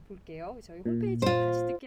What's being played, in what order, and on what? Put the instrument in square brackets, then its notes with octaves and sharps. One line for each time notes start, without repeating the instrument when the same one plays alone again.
[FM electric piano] A#2
[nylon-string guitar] F4 C5